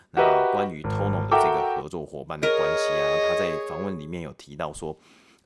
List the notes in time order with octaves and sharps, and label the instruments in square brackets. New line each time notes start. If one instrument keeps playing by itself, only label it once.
[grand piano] F#4 G4 A#4 B4 D#5 E5
G#1
F#4 A4 A#4 E5 G5 D6
[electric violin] G#4 C#5 [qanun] A#4 [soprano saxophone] D#5